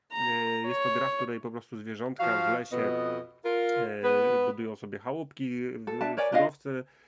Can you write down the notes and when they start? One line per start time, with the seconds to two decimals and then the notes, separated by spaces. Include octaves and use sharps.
0.13 A#5
0.69 C#5
2.20 F3 F#4 F5
2.71 F2 B2 B3 D#5
3.44 F4 A#4
4.03 B3 B4
5.87 A4
6.01 D4 E5 A5
6.17 A#4 C#5 D5 G#5
6.32 D4 F4 D#5 F5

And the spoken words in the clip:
Y, Jest to gra, w której po prostu zwierzątka w lesie y, budują sobie chałupki, surowce